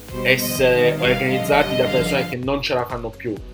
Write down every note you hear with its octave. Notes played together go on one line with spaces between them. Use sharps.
B2 G3 C5
D3 F3 D#5
C3 D#3 G3
C3 D#3 G3 F5
D3 F3 D#5
D3 G3 D#5
D3 F3 F5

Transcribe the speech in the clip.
essere organizzati da persone che non ce la fanno più